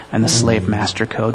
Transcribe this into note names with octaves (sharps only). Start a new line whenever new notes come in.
E3
A#2
F#2